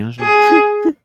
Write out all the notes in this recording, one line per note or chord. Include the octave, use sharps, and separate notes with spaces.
G#4